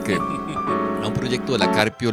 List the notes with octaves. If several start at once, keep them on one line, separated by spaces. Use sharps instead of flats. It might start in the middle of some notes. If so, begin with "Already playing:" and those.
Already playing: G#2 F#3 A3 C#4
C#6
D6
D6
G#2 F#3 A3 C#4 C#6
F#3 A3 C#4 A5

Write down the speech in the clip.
que a un proyecto de la Carpio